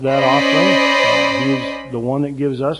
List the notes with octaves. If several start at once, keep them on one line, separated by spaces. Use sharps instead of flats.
C#4 C5 D5 D#5 B5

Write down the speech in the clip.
that offering. Uh, he's the one that gives us